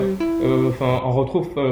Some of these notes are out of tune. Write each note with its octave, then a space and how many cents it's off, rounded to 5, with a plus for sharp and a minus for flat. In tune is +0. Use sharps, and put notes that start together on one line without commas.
E4 +10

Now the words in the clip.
Mm. Enfin, on retrouve